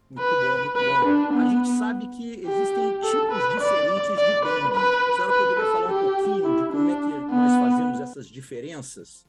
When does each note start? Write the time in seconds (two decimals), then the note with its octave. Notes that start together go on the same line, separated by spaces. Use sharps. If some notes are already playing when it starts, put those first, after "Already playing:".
0.19 B4
0.76 B4
1.05 D4
1.34 B3
2.46 G4
3.04 A4
3.32 B4
3.61 D5
4.18 D5
4.46 B4
4.74 B4
5.30 B4
5.60 A4
5.88 G4
6.44 E4
6.73 D4
7.30 B3